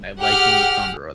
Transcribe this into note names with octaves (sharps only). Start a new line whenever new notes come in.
G4 G#4 F#5 F6